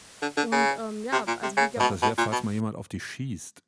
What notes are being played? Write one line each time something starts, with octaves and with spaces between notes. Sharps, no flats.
D3
D3
C#3
C3
A#2
C3
C#3
B2
B2
A#2
B2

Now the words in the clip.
Und ähm, ja, also wie gehabt. das wäre, falls mal jemand auf dich schießt.